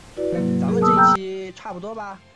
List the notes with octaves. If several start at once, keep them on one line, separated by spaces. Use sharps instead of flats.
E4 F#4 B4 D5
G#2 C3 F#3 A#3
G#4 A#4
D3 B3 A5 D#6 E6
G5 A#5 B5 E6 F6 G6